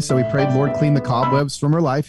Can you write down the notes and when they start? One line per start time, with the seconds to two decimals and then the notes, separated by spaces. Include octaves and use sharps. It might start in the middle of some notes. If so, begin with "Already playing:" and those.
Already playing: D3
0.09 A2 E5
0.38 G3 D5 G5
0.67 B3 E5
0.95 B3
1.23 B2 B5 E6